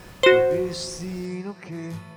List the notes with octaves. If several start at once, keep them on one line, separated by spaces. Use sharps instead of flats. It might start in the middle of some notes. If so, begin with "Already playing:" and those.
F#4 C5